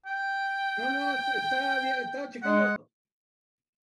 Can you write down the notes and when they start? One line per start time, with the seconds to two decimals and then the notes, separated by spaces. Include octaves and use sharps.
0.06 G5
2.43 G#3 F#5